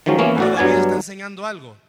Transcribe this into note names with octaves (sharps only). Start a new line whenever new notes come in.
D#3 F3 F#3 G#3 C#4
E3 A#3 B3 C#4
A2 F#4 D5
G2 F#3 B3 D5 G#5